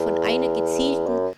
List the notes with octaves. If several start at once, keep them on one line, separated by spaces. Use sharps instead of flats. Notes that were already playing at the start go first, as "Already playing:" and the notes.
Already playing: E2
F#2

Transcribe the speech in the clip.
von einer gezielten